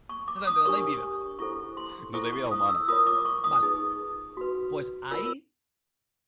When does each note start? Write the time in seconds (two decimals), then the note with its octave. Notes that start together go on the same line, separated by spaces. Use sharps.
0.09 C#6
0.28 D6
0.47 D#6
0.65 D4 G4 A#4 C#5 C#6
1.39 E4 A4 C5 C#6
1.77 C6
2.14 E4 A4 C5 C#6
2.33 C#6
2.51 D#6
2.69 E6
2.88 F4 A#4 C#5 D#6
3.07 D6
3.25 C#6
3.44 D#6
3.63 D#4 G#4 B4
4.37 F#4 B4
5.11 F4 A#4 C#5 E6